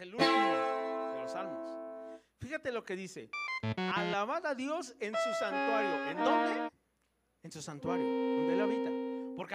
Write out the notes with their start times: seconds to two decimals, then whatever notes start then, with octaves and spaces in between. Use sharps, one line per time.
0.18 A3 C4 E4
3.33 D6
3.48 C6
3.63 A2
3.78 F#3
3.97 F3
5.14 E5
5.50 C#4 G#4
6.14 A#3 D#4
7.81 C4 A#4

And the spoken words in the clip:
el último de los salmos. Fíjate lo que dice. Alabad a Dios en su santuario. ¿En dónde? En su santuario, donde Él habita. Porque